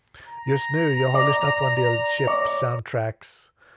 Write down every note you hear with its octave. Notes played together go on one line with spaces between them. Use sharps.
A#5
D5
C#5 D5